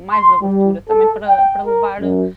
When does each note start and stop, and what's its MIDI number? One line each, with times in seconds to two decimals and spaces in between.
0.11 0.40 84
0.41 0.71 55
0.89 1.13 69
1.28 1.57 79
1.66 1.88 70
2.00 2.25 42